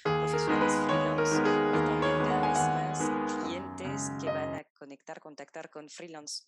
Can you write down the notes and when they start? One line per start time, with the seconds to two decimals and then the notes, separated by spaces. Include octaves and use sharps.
0.05 D#2 G#4
0.33 A#4
0.47 D#3 G#3 B3
0.61 B4
0.89 D#2 C#5
1.18 A#4
1.31 D#3 G#3 B3
1.45 G#4
1.73 D#2 A#4
2.02 C#5
2.15 D#3 G#3 B3
2.30 F#5
2.43 G#5
2.56 D#2 F#5
2.99 D#3 G#3 B3
3.43 F#2
3.85 C#3 G#3
4.27 F#2 D#5